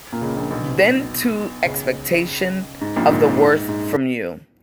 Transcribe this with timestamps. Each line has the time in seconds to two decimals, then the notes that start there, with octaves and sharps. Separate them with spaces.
0.12 A#2 A#3
0.21 C#2 C#3
0.36 A#1 A#2
0.51 B1 B2
1.66 C#2 C#3
2.81 G#2
2.96 A#1 A#2
3.11 G#2
3.68 G#2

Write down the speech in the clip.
then to expectation of the worst from you.